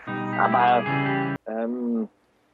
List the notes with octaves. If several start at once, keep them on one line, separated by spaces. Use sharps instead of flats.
B2 G3 D#4
G4
E4
G4
G#4
C#3 E3 G3 G#4
G4